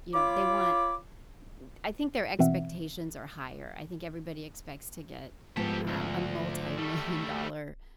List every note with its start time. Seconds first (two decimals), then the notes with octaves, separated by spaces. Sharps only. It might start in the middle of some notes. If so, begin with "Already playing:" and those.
0.14 F4 C#5 B5 D6
2.39 B2 E3 C4 E5 F#5
5.57 G#2 F3 B3 G4 A4
5.87 D2
6.77 G3 A3